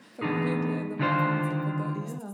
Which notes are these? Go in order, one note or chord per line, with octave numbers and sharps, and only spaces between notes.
E3 B3 D4 D#4 G#4
D3 D#3 D4 F4 G4 C5